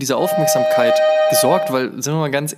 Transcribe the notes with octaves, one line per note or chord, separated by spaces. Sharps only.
D#5 G5